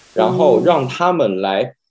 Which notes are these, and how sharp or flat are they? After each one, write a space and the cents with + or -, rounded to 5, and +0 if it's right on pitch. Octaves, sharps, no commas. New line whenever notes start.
F#3 -15